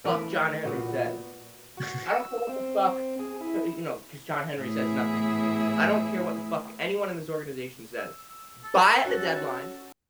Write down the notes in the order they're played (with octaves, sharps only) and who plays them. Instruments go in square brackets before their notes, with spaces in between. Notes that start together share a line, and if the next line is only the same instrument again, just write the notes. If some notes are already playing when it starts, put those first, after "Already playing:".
[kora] E3 A3 A#4 B4
A#2 B3 F#4
[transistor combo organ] F#4
E6
C4
G#4
E4
[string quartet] A2 E3 B3 E4 G#4 E5
[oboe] E6
A4
[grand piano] C#4 F#4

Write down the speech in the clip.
fuck John Henry says. I don't care what the fuck, you know, because John Henry says nothing. I don't care what the fuck anyone in this organization says. Buy at the deadline.